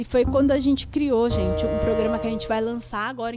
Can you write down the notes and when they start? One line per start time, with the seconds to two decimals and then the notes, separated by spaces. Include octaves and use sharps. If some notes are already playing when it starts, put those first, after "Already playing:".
0.24 C2 F#2 C4
1.30 A1 E2 D#3